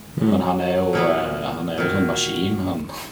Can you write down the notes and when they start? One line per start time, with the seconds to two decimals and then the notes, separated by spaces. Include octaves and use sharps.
0.20 F#3
0.93 A#2 E3 B3
1.78 A#2 D#3 F#4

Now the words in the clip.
Mm. Men han er jo uh, Han er jo sånn maskin. Han,